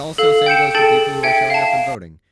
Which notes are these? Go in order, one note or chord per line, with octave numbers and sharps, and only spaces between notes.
A4 F5
G5 G6 C#7 E7
G#4 A4 G5 A5 A6
E5 G5 G#5 G#6 C#7
F5 A5